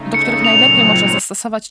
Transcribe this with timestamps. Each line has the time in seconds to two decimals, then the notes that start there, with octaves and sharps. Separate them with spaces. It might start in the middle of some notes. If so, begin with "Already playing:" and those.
Already playing: C#3 A3 D#4
0.14 C#7
0.44 A#2 F#3 C4 F7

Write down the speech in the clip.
do których najlepiej można zastosować